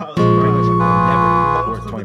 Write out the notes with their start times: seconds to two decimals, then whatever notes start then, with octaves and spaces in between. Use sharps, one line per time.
0.17 A#1 F3 G#3 C#6
0.79 F4 G#4 B4